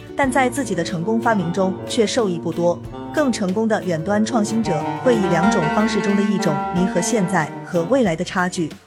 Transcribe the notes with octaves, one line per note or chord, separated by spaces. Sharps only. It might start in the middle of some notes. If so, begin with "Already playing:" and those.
A#2
A2
A#2
D3
C3
A#2
A2
A2
A#2
A#2
C3
A2
A2
A2
A2
A#2
D3
D#3
D3
F3
G3
A#3
A3
A3
A3
G3
A#3
A3
G3
D#3
D3
C3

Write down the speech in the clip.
但在自己的成功发明中却受益不多。更成功的远端创新者会以两种方式中的一种弥合现在和未来的差距。